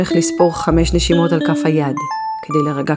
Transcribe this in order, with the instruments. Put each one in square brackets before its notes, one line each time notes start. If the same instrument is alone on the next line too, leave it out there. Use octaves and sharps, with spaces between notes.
[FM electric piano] E4
G#5
B1
C#4
D4
C6
A5
D6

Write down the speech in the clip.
איך לספור חמש נשימות על כף היד, כדי להירגע